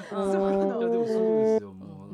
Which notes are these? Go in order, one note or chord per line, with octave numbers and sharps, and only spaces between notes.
G3
A#3
A3